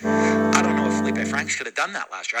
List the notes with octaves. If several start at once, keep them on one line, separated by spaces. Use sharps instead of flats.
G2 E3 A3